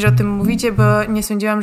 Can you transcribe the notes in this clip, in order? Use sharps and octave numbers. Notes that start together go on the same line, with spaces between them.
B2
F#3 A3 C4
B2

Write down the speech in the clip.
że o tym mówicie, bo nie sądziłam,